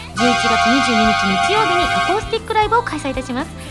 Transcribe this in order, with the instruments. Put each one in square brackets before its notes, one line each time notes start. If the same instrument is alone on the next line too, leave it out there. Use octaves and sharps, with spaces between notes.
[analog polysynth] F5 G5 C#6 D#6 F#6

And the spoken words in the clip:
11月22日日曜日にアコースティックライブを開催いたします。